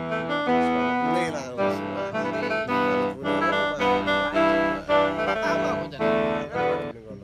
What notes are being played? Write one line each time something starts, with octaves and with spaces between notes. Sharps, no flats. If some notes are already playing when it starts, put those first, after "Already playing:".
Already playing: E2 E3
A3
D4
E2 E3 B3
E2 E3
G2 E3 G3
A3
G3
G2 E3 A3
B3
A3
B3
A3
G2 E3 B3
G2 E3 D4
E4
D4
G2 E3 B3
D4
G2 E3 E4
G2 E3 D4
A3
G3
A3
G2 E3
E2 D3 A3
E2 D3 B3